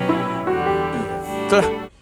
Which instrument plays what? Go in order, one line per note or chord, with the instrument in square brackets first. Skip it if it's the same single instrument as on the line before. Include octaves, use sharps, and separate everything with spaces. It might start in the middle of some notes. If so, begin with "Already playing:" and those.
Already playing: [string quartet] B2 F#3 C#4 G4 B4
[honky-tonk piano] E4
[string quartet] E2 D3 G3 [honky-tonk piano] F#4
[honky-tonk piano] G4
[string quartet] A2 G3 D4 F#4
[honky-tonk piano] A4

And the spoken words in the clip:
Iya, benar-benar. Iya. Itulah.